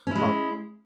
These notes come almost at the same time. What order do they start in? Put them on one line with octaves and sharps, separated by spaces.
C#4 E4 G#3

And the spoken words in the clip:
哦。